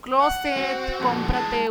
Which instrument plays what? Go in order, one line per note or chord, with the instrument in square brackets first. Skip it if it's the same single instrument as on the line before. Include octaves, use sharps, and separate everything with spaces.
[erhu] F#5
[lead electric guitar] C4 [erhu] F#4
[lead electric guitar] F2 A#2
[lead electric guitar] E3 G#3 [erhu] A5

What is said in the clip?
closet, cómprate